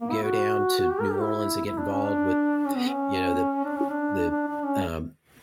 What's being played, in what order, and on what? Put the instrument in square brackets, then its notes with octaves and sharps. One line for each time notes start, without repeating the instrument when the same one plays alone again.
[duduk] A#3
E4
F#4
G4
A#4
G4
E4
E4
D4
C#4
D4
C#4
B3
C#4
D4
C#4
D4
D4
D4
C#4